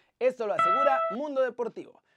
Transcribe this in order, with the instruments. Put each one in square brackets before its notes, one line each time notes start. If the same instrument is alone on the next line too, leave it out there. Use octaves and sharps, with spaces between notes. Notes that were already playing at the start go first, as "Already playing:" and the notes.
[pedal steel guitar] E5